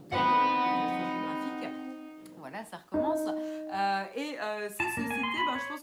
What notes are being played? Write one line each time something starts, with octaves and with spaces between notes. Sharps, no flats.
C4 D#4 F#5 B5
D#4
A5
A#3
G#5
C6
B5
C#5